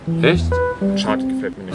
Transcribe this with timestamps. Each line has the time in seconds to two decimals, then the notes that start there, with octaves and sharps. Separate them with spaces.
0.07 E3
0.35 E2
0.52 B4
0.81 G3
1.08 C4